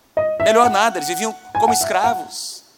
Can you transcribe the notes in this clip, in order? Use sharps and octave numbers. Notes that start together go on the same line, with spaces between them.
D#5
E5
F#5
G#5
F#5
E5
F#5